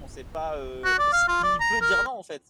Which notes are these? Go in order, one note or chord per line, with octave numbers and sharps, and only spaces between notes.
F#4
D5
F5
F4
D5
A#5
A#4